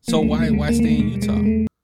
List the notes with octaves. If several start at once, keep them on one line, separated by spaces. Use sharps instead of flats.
F3 A#3
A3
D2 A#3
D3 A3
D#2 G#3
D#2 A#3
A#3
D#2 A3
B2 G#3
G3
G#3
E2
G#3
A3